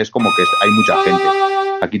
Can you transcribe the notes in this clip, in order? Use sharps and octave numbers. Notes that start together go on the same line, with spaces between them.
D#6
G4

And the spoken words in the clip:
es como que hay mucha gente. Aquí